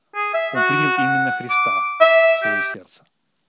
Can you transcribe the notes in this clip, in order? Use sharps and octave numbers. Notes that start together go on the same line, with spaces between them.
G#4
E5
F#4
F#5
D6
E5
G4